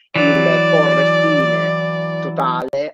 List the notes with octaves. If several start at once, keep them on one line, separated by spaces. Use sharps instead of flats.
E3 F#3 D5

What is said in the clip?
il porre fine totale